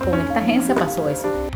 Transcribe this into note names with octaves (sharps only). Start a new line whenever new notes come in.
C4
C#4 D#4
F5
D#4
G4
F5
C5
D4 G4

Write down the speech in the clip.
con esta agencia pasó eso.